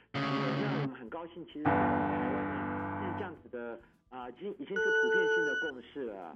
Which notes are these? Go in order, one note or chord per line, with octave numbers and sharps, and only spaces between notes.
D2 C#3
G1 E2 G2
A4 F#6